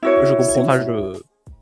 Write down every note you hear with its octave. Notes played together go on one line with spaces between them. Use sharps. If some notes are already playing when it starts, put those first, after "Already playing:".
E4 F#4 C#5